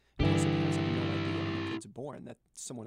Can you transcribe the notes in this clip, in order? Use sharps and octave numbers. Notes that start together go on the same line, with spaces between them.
G2 D3 E3 E4 G4